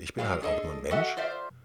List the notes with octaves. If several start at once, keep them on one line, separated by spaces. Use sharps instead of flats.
F#3 G3 F5
D4 G#4 A4 D#5
F#4 A4 D#5 E5 F#5
F4 C5 D5 E5 F5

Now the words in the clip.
Ich bin halt auch nur ein Mensch